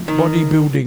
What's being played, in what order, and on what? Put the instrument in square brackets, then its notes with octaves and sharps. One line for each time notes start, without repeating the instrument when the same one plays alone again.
[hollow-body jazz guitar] D#3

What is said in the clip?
bodybuilding,